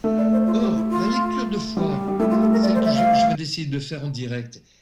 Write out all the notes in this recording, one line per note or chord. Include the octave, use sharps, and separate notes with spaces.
A3
D5
C5
F4
G4
E4
F4
G3
G3
A3 E4
F4
A4
A#4
D5
C5
E5
F5